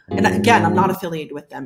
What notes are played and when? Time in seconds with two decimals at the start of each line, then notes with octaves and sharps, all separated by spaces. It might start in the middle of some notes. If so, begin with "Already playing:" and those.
0.11 F#2 A2 G#3 B3 F4 G#4
0.43 G#2
0.75 D3 F3 G#3 B3 F#4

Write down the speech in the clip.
And again, I'm not affiliated with them.